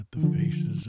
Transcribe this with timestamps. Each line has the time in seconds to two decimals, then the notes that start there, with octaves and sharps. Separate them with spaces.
0.17 D#3
0.23 D3 F3